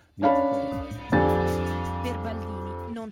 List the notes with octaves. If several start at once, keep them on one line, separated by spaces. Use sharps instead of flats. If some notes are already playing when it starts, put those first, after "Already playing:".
C#4 D4 C#5 F5 A5 B5
F2 C4 D4 G4 G#5 A6